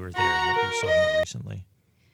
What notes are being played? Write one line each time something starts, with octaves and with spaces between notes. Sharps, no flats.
F#4 A#5
A#4
D#5